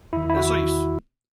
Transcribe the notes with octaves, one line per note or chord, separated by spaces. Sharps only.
E2 D#3 E4
E4
F#4